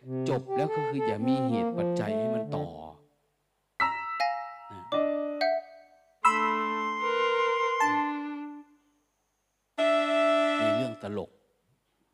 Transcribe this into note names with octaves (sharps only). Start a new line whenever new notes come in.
C3
G4
A4
A4
C4
A#3
F3
A3
D3
A#5 E6 B6
F5 G#5 A#6
D4 D#5 D6
E5 F#5 G6
A3 D4 B5 C6 E6
A#4 B4
D4 A5
D4 E5